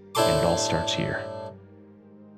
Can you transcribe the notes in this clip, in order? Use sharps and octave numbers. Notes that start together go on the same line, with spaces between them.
A2 D4 E4 A4 C6 D6